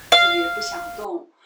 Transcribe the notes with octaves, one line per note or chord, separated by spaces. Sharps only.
F5